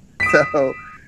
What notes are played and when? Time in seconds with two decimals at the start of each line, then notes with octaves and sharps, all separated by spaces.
0.20 B6
0.23 D7
0.26 D#6
0.29 E7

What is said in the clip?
So